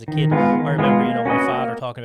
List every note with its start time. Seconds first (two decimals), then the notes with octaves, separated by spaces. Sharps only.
0.08 D#3
0.31 G#3 B3 F4
0.55 D#3
0.78 G#3 B3 F4
1.02 A#3
1.25 C#4 F#4 B4 D#5
1.49 A#3